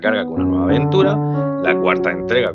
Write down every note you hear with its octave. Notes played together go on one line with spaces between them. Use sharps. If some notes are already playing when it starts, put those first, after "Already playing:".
B3
F#2
D3
D3
C#4
F#3
F#3